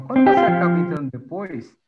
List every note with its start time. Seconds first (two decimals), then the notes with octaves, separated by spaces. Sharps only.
0.16 C4
0.27 G4
0.37 F4
0.48 F3